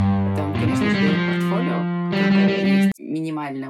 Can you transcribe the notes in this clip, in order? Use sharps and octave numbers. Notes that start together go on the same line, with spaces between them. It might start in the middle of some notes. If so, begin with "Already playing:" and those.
Already playing: G2
A#2
C3
G#3
G3
F3
G3
G3
G3
G3